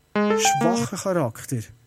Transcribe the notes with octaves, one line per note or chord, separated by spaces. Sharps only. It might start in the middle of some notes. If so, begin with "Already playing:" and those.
G#3
A4
G5
A#3